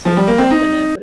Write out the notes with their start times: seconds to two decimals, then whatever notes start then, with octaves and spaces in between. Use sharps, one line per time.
0.05 F3
0.17 G3
0.28 A#3
0.38 C4
0.51 D#4